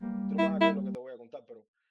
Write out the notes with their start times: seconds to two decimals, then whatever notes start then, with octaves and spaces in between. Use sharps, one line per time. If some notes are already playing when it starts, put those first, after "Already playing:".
Already playing: G3 A#3
0.39 E4
0.61 E4